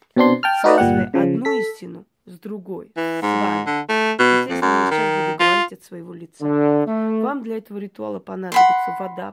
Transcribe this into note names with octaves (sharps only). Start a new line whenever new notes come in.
B2 C4 D4 C6
G5 A5 F6
D#4 F#4 B4 D5 D#5
G1 A#2 G3 G4 F#5
C#3 F3
A4 B6
E3
G#2
D3
A3
B2
F2
F#2
D#3
F4
D3
A3
F#5 B5 C6